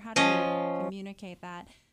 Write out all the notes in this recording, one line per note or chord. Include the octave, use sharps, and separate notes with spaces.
F3 C#4 D#5